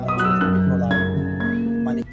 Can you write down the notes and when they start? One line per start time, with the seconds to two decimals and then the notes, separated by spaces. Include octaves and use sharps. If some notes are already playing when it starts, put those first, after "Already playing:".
Already playing: B2 F#3 B3
0.08 D#6
0.17 F#3 F#6
0.24 E6
0.41 F#2 F#6
0.66 C#3
0.90 F#2 G#6
1.16 C#3
1.40 A#3 G#6
1.65 A#3